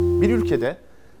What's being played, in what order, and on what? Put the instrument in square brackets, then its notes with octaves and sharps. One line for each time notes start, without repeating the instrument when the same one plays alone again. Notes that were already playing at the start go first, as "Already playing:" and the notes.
Already playing: [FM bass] F2 [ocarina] F4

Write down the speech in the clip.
bir ülkede